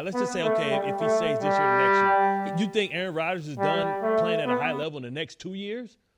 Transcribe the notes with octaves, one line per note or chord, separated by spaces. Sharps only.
B3
A3
G3
A3
G3
G3
A3
B3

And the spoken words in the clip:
Let's just say, okay, if he stays this year to next year, you think Aaron Rodgers is done playing at a high level in the next two years?